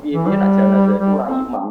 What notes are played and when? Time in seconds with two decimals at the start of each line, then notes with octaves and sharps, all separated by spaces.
0.14 E3
0.28 G3
1.00 G3
1.27 C4